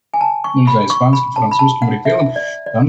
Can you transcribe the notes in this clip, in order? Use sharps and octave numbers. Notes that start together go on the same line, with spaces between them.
G#5
A5
C#6
B5
C#6
B5
A5
B5
A5
F#5
E5
D5
D5